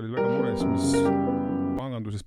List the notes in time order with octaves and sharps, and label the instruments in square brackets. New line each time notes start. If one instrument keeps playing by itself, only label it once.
[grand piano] G3 [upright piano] A#4
[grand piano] B3
F#2
C#3
[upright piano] A#4
[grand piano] G3 [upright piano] G4
[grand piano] B3
F#2